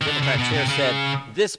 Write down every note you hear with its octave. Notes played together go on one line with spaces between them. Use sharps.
D#3
D3
C#3
B2
C3
C#3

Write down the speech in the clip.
Democrat chair, said, This